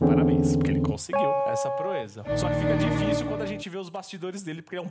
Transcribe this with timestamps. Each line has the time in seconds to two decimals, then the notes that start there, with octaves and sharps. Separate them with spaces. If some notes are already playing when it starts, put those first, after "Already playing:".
0.01 E2 D3 C4 C#4
1.13 C#5 G#5
2.26 A#1 D#3 D4